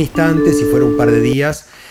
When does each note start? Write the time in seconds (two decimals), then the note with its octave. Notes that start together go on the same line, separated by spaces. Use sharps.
0.15 D4
0.37 A4
0.60 A4
0.82 D4
1.04 A4